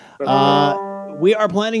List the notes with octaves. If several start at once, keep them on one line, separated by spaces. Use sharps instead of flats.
G3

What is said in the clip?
Uh, we are planning